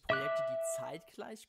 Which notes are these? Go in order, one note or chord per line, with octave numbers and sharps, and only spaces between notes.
E5 D6 F#6